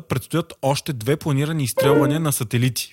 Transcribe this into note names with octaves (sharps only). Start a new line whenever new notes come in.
C5
A4
A#4
D4